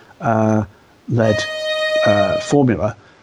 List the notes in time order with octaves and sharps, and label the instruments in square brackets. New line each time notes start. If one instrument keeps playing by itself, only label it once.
[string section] D#5